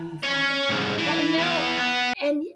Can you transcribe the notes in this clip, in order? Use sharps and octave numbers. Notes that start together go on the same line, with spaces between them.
C#4 C#5
C2 G#2
E3
E3 B3
B3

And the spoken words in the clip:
own father. Well, and now, And